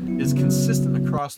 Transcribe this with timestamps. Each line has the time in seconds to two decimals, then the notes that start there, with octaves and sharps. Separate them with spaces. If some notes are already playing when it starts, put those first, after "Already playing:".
Already playing: F#3 B3
0.08 E4
0.23 C#3
0.37 F#3